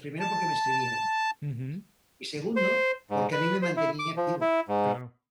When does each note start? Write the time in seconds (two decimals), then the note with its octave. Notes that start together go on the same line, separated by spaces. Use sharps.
0.20 A5
2.56 C5
3.10 G#2
3.32 B4
3.62 C5
3.76 E4
3.99 D6
4.17 F3
4.41 E4
4.68 G#2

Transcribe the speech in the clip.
Primero, porque me escribían. Y segundo, porque a mí me mantenía activo. Claro.